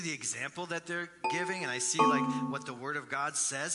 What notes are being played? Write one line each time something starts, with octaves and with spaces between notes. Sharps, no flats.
F#4 A5
D3 B3 C4 A4 A5 C#6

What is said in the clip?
the example that they're giving and I see like what the Word of God says